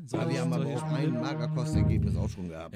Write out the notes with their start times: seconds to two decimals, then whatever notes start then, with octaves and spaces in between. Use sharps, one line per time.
0.14 E3
0.75 D#3
1.73 A#1 D#2 G#2